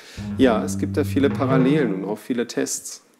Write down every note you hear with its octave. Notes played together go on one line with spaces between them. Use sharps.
G#2
G2
G2
G#2
A#2
C3
D#3
F3